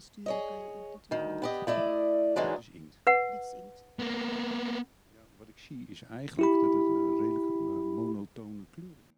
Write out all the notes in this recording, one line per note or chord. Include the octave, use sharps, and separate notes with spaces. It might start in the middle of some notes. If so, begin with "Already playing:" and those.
G#4 C#5 D#5
D2 D#3
B3 G4 D#5
A3 E4 D5 D#5
D#3 E3 F#3 G#3 D4
B4 F#5
A#3 B3
E4 G4 B5